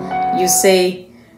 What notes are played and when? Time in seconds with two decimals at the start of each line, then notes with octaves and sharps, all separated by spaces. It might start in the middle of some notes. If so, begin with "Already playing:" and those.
Already playing: D2 C#3 F#3 B3
0.11 F#5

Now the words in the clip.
you say